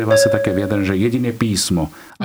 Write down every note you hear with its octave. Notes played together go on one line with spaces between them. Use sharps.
C#5 G#6